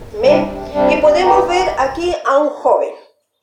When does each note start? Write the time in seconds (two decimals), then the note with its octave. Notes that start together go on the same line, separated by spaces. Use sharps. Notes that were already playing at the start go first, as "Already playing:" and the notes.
0.21 C3 G3 D4
0.72 C3 G3 D4
1.22 D#3 B3 D#4 G4